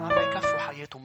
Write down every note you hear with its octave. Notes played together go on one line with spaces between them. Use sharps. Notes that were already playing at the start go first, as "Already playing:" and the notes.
Already playing: A2 E3
D5
C#5
D5